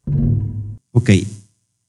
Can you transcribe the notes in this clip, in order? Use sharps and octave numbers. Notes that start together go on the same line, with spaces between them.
D3
A#2
A#3
G#2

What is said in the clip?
Ok.